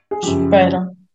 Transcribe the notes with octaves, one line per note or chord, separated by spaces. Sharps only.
G#4
F#2 C#3 F3 G4